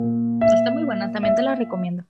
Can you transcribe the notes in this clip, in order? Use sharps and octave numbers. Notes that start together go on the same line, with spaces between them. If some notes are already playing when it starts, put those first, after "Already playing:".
Already playing: A#2
E5
E5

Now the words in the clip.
Está muy buena, también te la recomiendo.